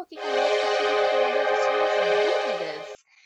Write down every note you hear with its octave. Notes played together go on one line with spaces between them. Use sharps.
G#4 C5 D5 D#5 F#5 G5